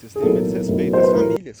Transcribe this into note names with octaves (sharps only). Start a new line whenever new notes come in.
G#4
B1 A2 F#3 A#3 A4
B1 A2 F#3 A#3
C5
B4
A2 E3 A#4